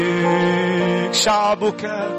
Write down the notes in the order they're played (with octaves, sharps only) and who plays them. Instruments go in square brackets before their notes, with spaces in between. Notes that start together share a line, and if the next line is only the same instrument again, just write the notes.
[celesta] B4 C5 G#5 A5 C6